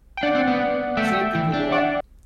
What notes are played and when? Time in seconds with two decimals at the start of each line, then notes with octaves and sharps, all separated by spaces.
0.17 G5
0.23 D4 D5 F#5
0.35 C4
0.48 B3
0.97 A3 E5 G5
1.35 E3
1.54 D4
1.72 D5 F#5